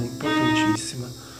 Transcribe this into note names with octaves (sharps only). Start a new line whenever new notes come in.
D#4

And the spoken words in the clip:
é importantíssima